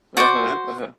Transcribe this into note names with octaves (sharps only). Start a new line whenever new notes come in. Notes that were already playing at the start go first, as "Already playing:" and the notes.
F#4 C5 D5 D6